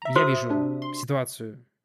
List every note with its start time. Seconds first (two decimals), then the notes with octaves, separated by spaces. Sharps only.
0.02 E5 A#5
0.16 F#4 C5 E5 D#6
0.49 C3 D4
0.82 C6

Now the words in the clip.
Я вижу ситуацию